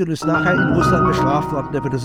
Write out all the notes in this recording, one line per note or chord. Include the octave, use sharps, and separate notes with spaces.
D#3 E6
F6
D#3
F6
C3 F#6
C2
D#6
F#3
D#6
F#3 C#6
D#3 A#5